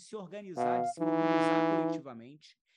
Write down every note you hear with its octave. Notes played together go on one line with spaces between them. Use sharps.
B2 F5
E3 D#4